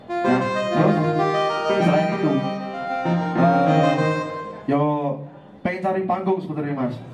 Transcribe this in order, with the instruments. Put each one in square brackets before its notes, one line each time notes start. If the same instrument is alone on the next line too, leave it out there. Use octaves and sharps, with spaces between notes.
[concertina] F4
[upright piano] G3 [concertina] C5
[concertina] C5
D#5
F4
[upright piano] D#3
[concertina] F4
[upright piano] D#3 [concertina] F4
[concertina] G4
D#5
A#4
[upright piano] G3 [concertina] D#5
[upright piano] F3 [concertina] G5
[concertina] D#5
[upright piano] G3 [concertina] G4
[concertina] D#5
C4
C4
F5
C4
[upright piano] F3 [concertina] D#4
[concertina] A#4
[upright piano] F3 [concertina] A#4
[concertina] C4
[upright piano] D#3 [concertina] D#5
[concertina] C5
[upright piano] D#3 [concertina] C5